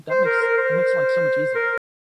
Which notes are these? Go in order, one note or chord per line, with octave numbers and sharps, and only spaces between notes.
C5
A#4
A#4
C5
A#4